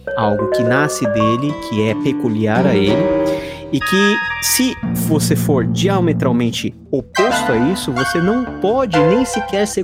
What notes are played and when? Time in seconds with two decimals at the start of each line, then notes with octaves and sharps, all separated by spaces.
0.07 C#5
0.23 C5
0.39 F#4
0.52 D#5
0.67 C5
0.78 D6
1.05 D5
1.20 C#6
1.49 E4
1.89 D3
2.55 F#3 G3 D#4 A#4
2.87 D#3 C#4 D#4 E4 G4 C#5
3.81 A#5 D#6 G#6
4.30 A#5 D6
4.83 A#2 F3 A3 A#3
7.15 D#5 E5 G5 C6 G6 B6
7.29 D2 B3 F5 A5 B5 F#6
7.96 F5 C#6 F#6 G6
8.47 D2
8.93 B4 C5 F5 A5 C6
9.34 G5